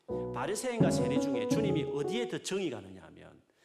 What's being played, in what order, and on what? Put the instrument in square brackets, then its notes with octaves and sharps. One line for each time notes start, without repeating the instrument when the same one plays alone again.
[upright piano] B1 B2 F#3 B3
G#1 F#2 C#3 G#3 C#4
B3
C#4
B3
F#1 E2 D#3 C#4
G#4
G#4
F#4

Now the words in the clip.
바리새인과 세리 중에 주님이 어디에 더 정이 가느냐 하면